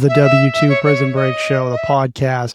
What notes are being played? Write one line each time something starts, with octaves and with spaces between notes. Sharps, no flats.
E5
E5
E5
C#5
C#5
D#5
D#5
E5